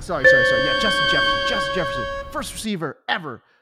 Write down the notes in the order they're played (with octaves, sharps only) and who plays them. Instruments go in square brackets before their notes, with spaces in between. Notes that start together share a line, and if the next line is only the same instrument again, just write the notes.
[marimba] C5 [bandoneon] C#5 [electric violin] C#6 G6 [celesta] A6